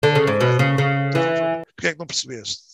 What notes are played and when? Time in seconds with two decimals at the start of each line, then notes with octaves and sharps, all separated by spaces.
0.03 D3
0.15 C#3
0.27 G#2
0.41 B2
0.59 C#3
0.78 C#3
1.15 E3